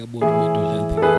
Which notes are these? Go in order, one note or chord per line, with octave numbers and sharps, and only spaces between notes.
A2 E3 E4 G#4
A4
E3 G#4 B4